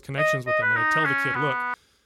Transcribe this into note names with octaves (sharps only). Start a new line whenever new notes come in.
D#5
D#5
B4
D#4
C#4
B3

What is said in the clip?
connections with them, and I'd tell the kid, "Look,